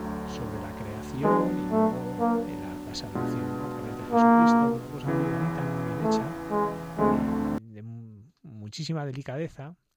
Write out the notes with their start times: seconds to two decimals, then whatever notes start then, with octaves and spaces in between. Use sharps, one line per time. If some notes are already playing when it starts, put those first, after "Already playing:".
Already playing: D2 D3 F#3 A3
1.23 F#3 G#3 B3 D4
1.71 A3
2.19 A#3
3.15 B2 G#3 B3 D4 F4
4.11 A#3
5.06 E2 C#3 E3
6.02 A3
6.51 G#3
6.98 D2 D3 F3 G#3 A3 C4